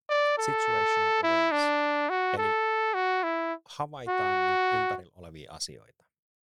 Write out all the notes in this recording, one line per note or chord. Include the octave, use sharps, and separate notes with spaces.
D5
A4
E4
D4
F#4
A4
F#4
E4
F#4